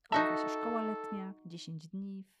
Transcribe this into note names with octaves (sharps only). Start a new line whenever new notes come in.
D#4 F#4 A4 E5 A5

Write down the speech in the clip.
Odbywa się szkoła letnia, 10 dni